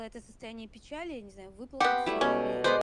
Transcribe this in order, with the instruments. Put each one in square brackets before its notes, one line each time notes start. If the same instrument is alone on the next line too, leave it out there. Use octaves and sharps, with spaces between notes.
[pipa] B3 G4 [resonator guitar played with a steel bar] C4 F#5
[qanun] F#3 G3 A3 [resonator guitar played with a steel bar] E4
[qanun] B2 [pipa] C#4
[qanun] G#3 D5 D#5 [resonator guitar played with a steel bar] B3 B4 [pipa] C5